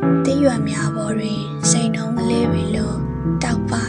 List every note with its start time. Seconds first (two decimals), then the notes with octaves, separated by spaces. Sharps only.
0.02 E3 C#4
0.29 F#2
0.56 D3
0.83 D3
1.10 A3
1.36 D3
1.63 E3 A3
1.90 D3
2.17 F#2 F#3
2.44 F#2 E3
2.71 A3
2.98 D3
3.25 E3
3.51 G#2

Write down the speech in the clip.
တရွက်များပေါ်တွင်စိန်နှုံးကလေးတွေလိုတောက်ပ